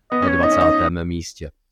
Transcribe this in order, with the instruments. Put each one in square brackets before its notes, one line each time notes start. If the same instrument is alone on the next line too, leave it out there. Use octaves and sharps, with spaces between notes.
[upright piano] B3 [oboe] D#5
[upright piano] C#4
[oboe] C#5
[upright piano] D#4 [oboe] D#5
[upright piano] C#4
D#4